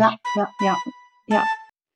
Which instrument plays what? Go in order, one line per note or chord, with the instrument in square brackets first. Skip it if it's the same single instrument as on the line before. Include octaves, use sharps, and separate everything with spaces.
[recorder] B5
B5
A5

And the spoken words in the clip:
Ja, ja, ja, ja.